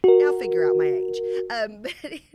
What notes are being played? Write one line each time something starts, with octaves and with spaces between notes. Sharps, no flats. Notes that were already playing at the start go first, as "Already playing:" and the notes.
F#4 A#4